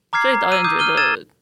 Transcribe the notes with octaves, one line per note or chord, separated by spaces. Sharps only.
A#5 D6 F6 G#6 C7
A#5
E6 D#7
D6 D#6 G6
F6 D#7 G7
E6 G#6 A6 D#7 E7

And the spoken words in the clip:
所以导演觉得，